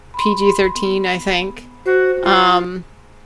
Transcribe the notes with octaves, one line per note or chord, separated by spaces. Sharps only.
B5 C6
B3
F#4 C5
F4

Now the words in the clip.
PG thirteen, I think. Um,